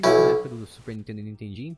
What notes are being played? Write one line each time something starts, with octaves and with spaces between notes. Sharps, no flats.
B1 C#4 E4